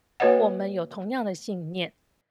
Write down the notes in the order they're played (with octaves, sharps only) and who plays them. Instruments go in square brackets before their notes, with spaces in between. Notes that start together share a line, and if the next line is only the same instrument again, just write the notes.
[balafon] A#3 F#4 B4 C#5 D#5 F#5